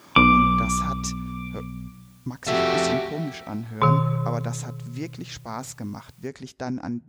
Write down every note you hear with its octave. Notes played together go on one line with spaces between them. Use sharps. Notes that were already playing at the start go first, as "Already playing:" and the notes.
B1 D6
F2 A3 F#4 G4 E5
B2 D#3